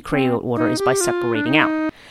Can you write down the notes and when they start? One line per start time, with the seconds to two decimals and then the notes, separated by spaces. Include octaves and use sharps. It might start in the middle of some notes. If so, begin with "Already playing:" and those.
0.11 D4
0.15 C4
0.56 D#4
0.79 G4
1.01 F4
1.35 D4
1.46 D#4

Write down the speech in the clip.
create order is by separating out.